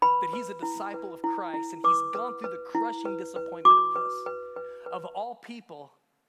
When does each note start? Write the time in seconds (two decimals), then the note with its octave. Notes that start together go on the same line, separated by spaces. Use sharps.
0.02 B4 B5
0.33 B4
0.63 E4
0.94 B4
1.24 E4
1.54 E4
1.84 B4 D6
2.15 B4
2.44 B4
2.75 E4
3.05 B4
3.36 B4
3.65 F#4 D6
3.96 B4
4.26 B4
4.56 B4
4.86 B4